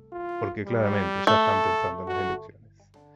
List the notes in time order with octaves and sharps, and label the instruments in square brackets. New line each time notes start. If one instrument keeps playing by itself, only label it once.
[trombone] F4
G3
[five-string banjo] A3 [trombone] A4
[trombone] F#4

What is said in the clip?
porque claramente ya están pensando en las elecciones.